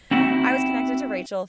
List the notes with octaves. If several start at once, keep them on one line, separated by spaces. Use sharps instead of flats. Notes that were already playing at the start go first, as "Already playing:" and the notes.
C4 D#4 E4 F#4 F#5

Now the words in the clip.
I was connected to Rachel